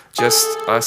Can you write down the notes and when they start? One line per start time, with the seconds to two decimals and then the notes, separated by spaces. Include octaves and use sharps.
0.18 G#4 A4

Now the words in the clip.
just us